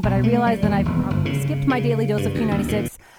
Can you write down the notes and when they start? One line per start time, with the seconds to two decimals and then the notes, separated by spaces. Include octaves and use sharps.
0.03 B1
0.24 A3
0.47 G3
0.62 D#2
0.85 E1
1.10 G1
1.25 C#3
1.70 C#3
2.17 G2
2.35 D2
2.51 D#2
2.68 A#2